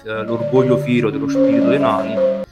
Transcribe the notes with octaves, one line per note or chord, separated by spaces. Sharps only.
G3 D#5
D5
D3 C#5
D5
D3
D3
C#4
C#4 C5
C#5
D5
G3 D#5
E5
G3
C#5
G3
C5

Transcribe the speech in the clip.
l'orgoglio fiero dello spirito dei nani,